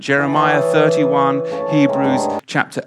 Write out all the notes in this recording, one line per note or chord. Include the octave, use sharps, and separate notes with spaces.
E3 D#5 A5
E3 C#5 G5
B4
C#4 A4 F5
D#3 G#3 A3
G2 D3 D#3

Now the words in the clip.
Jeremiah 31, Hebrews chapter